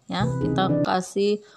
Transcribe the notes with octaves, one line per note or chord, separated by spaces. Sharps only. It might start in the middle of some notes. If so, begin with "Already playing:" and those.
C3 E3 B4
C#3 E3 D#4 G#4
D3 E3 D4 D5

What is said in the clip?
ya. Kita kasih